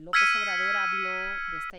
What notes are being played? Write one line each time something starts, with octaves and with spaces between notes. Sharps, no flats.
E6 F6 G#6 B6 C#7 D#7